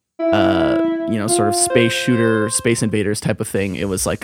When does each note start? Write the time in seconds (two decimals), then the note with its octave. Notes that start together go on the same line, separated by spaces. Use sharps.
0.20 E4
1.28 F4
1.70 C5